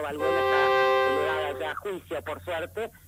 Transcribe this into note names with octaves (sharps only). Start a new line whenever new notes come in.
G4 C5